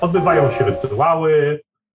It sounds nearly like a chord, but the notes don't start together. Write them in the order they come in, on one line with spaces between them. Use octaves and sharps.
G5 F#4 D5 F4 C#5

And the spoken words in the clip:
Odbywają się rytuały,